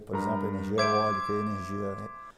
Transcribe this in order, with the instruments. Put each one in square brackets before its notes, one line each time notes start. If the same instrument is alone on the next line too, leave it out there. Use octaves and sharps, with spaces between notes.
[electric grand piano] G2 A#4 A#5
[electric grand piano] C5 E5 [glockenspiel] D6 G#6 D7